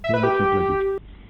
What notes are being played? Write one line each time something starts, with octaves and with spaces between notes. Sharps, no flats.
E5
B4
G4